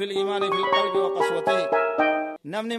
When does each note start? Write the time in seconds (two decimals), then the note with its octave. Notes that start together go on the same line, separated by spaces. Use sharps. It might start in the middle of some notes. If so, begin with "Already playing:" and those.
0.16 G4
0.41 G4 D#6
0.52 C#6
0.63 C#5 B5
0.73 A#5 C#6
0.95 G4
1.20 A#4 G#5 B5
1.47 C#5 E5 G#5
1.72 A#4 E5 G#5
1.98 D#4 D#5 G5